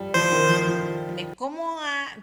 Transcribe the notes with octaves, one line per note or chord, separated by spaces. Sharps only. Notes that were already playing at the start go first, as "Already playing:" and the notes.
Already playing: F3 G3
F3 C5
D#3
F3
F3